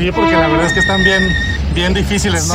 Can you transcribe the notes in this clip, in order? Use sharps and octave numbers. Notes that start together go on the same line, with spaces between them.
E4
A#6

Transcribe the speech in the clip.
Sí, porque la verdad es que están bien, bien difíciles, ¿no?